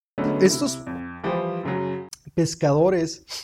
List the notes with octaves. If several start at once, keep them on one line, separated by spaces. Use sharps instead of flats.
D3 F#3 G#3 A3 B3 C#4
C3 E4
F2
E3 F3 G3 G4 C5
F#2 C#3 F#3